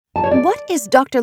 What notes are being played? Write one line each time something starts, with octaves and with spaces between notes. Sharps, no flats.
A5
C#5
D5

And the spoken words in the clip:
what is Dr.